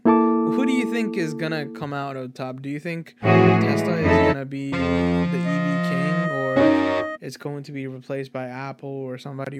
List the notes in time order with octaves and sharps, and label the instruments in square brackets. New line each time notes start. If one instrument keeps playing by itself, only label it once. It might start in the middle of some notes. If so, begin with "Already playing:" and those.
[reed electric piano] A#3 E4 A4 A5 D6
[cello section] A2 E3 F3 C4 F#4 G#4
E3 G#3 A3
F2 C#4 D#4 E4 A4
[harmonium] F2 [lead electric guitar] F3 C5
[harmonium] D#5
[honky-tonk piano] C#4 D#4 [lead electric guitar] F#4 A#4